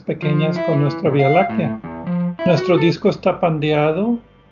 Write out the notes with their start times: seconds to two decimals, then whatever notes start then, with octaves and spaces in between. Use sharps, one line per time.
0.22 F3
0.56 E4
0.73 E3
1.05 A#2
1.19 F5
1.49 A2
1.84 E2
2.07 F3
2.39 E4
2.58 F#4
2.77 A4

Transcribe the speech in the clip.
pequeñas con nuestra Vía Láctea. Nuestro disco está pandeado,